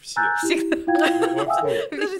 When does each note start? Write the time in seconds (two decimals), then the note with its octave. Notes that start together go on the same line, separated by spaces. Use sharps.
0.16 G#5 A#5 E6 F#6 G6 A6
0.43 E4 G4
0.87 E4 F4 F5 G5 G#6
1.47 E5 F5 G5 G#5 D#6 E6
1.62 A4 A#4 C#5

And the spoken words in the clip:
все. Всегда. Во- во- ну, Даже